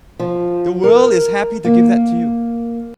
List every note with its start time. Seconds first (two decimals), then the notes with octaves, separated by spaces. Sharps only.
0.19 F3
0.84 A#4
1.65 A#3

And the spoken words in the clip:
the world is happy to give that to you.